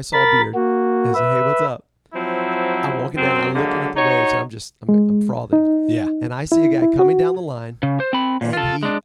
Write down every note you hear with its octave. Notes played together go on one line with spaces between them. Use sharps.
A#4 B5 A6
A#3 F#4
B4 E5
F3 F#3 C4 E4
F#2 F#3 C4
D3 F#3 G#3 A#3
D#4 F#4 C#5
G#3
D#4
E4
E4
F#4
C#3
C5
C4 B5
A#2
F4 A4
G#3 D4